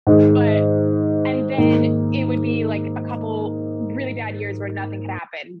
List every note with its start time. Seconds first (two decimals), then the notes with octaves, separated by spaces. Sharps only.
0.07 G#2 D#3 G#3
1.58 G#2 D#3 A#3 D#4